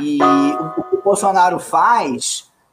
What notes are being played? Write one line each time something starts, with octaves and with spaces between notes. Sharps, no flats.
F#4 C5 D#5 F#5 C#6 D#6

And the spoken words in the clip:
E o, que o Bolsonaro faz,